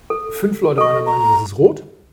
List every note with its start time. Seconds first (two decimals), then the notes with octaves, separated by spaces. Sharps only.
0.10 A4
0.78 A4 D#5 C#6
1.06 A#5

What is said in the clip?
fünf Leute waren der Meinung, das ist rot.